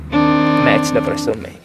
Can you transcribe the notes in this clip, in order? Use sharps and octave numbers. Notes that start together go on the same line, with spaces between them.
D#3 C4 D4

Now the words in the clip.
Match da WrestleMania.